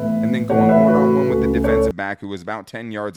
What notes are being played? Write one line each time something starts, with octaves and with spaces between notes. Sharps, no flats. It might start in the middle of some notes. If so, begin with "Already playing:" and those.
Already playing: A2 E3 B3 B4 E5
A2 E3 A3 C#5 F#5
B4 E5
F#4 B4
C#2 C#3 A3
A4 C#5